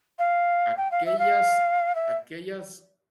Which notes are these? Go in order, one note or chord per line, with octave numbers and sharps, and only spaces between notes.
F5
G5
F5
E5
F5
E5